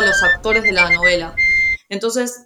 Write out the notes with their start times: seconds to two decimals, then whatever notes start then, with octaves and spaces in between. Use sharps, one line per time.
0.01 A6
0.12 G6
0.24 A6
0.52 C7
0.64 C7
0.78 D7
0.90 C7
1.03 B6
1.38 C7